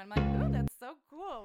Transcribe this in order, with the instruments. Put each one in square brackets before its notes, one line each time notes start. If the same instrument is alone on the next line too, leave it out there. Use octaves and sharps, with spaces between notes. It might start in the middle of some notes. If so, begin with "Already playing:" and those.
[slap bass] C#2 C#3